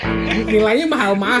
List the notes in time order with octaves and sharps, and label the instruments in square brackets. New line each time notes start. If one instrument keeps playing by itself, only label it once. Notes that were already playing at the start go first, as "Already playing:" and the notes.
[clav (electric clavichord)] A#1 A2